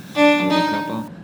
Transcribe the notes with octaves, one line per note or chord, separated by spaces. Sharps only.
D4
D#4